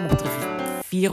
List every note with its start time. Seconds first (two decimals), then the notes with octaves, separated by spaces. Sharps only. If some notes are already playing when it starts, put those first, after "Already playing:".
Already playing: G3
0.09 D4
0.25 A2
0.42 F#3
0.59 C4